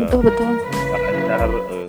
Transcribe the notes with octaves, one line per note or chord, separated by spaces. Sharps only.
G2 E3 G3 A#4
C#3 E3 A#3 B4
C#3 F#3 A#3 E4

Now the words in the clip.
betul betul lancar eh,